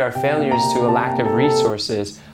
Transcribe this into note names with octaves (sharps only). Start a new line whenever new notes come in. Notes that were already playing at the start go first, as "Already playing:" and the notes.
C3 G5
A#3
A#5
C3
C3 A5
G5
A#3
A4
C3
A4